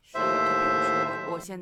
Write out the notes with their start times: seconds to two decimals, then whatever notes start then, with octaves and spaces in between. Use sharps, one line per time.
0.15 D#2 A2 C5 E5